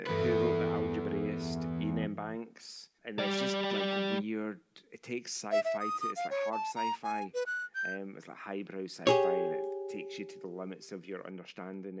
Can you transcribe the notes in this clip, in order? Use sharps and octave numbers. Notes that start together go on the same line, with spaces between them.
E2 G2 E3 A3 B4
G3 D5
E5
E5
D#6
D#6
F5
C#5
A5
A#5
G#5
B4
F#6
G6
G4 G#4 C#5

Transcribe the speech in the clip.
who wrote the Algebraist? Iain M. Banks, and it's just like weird. It takes sci-fi to it's like hard sci-fi, Um, it's like highbrow sci-fi, and it takes you to the limits of your understanding